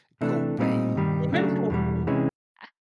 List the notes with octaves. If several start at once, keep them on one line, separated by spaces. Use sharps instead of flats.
C3 E3 A3 D4
A#2 G3 C4 D#4
G2 D#3 G3
C#3 F#3 A3 D4
E2 B2 G3
C3 E3 G#3 C#4